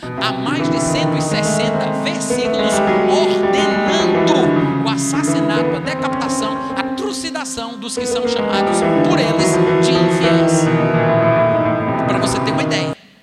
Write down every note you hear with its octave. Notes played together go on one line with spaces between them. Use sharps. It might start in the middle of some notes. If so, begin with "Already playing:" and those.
B2
C3
D3
E3
E3
D#3
D3
D#3
G#3
A3
A#3
C4
B3
A3
G#3
G3
F#3
G3
G#3
G3
F#3
F3
E3
D3
C#3
D3
E3
B3
C4
C4
C#4
C4
C4
C#4
C4
B3
B3
A#3
G#3
G3
F3
E3
D3
D#3
E3
F#3
F3
E3
F3
E3
D#3
D#3
B2
B2
A#2
A2
A2
A2
G#2
A2
A2
C3
B2
B2
C3
C#3
D#3
C#3